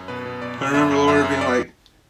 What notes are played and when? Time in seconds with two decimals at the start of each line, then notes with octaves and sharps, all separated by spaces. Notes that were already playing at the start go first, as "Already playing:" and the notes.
Already playing: F#2
0.08 B2 B4
0.26 B2
0.42 B2 D5
0.58 B2
0.74 F#2 E5
0.91 F#2
1.08 F#2 E5
1.24 F#2
1.41 D5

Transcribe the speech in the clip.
I remember Laura being like,